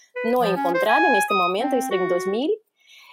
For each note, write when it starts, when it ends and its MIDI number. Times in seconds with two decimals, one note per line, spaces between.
0.16 0.32 71
0.41 0.54 53
0.55 0.72 61
0.74 0.83 72
0.89 1.23 80
1.30 1.49 87
1.60 1.87 60
1.90 2.37 66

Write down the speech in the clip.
No he encontrado en este momento, estoy en 2000,